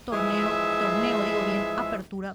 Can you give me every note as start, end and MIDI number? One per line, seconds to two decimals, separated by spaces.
0.12 1.96 52
0.12 1.96 53
0.12 1.96 56
0.12 1.96 68
0.12 1.96 76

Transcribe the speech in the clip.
torneo, torneo digo bien, Apertura